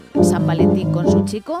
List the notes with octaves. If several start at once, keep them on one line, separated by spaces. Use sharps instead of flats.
G2 F3 G#3 D4
G#1
G2 F3 G#3 D4
G#1
G2 F3 G#3 D4